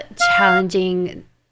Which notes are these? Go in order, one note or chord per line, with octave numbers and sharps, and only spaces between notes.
F5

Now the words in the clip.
challenging